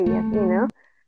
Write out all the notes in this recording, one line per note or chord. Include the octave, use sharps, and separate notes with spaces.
A3
A3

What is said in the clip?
y así, ¿no?